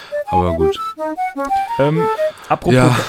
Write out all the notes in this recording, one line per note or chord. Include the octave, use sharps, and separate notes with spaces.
D5
G#5
E5
G4
E6
D#4
F#5
C#4
G5
A#5
A4
D#5